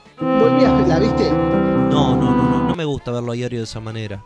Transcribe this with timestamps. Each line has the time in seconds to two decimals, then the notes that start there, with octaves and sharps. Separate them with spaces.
0.21 E3 C4
0.43 C3
0.65 D2
0.87 E3 C4
1.09 D2
1.31 E3
1.53 G3
1.75 C3
1.97 D2
2.19 E3 B3
2.41 E3